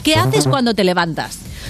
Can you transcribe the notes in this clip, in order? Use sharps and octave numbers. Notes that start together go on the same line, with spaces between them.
A2
C3
D3
C3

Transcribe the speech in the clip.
¿Qué haces cuando te levantas?